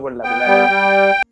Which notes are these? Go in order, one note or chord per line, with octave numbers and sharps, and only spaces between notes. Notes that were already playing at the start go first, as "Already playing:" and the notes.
B3 G5
G3
G3